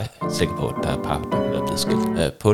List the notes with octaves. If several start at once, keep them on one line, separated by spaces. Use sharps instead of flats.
F2 D3 F3 A3 D4 C6
A#2 G3 B3 D4 C6
C2 B2 G#3 C#4 B5
A2 F#3 A3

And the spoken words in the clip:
Jeg er sikker på, at der er par, der kunne være blevet skilt uh, på